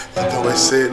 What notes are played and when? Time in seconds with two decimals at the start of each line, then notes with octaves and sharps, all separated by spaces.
0.16 F#2 F#3
0.44 E2 E3